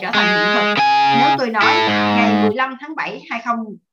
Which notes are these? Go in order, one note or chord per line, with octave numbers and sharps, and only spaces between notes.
G#3
C#3 G#5
E4 A4
G#2